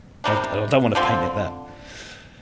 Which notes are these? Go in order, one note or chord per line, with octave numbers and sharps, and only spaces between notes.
C3 D#3 G3 D4
D3 F3 C4